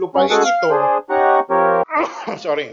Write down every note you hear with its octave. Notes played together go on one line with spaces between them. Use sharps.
G2 C#4
G#3 A3 F#4 G#4 A4 F#5
F5 F6
D4 G#4 C5
C#4 D#4 G4 F#5 A#5 C#6
F3 C4 G4 A#4 C#5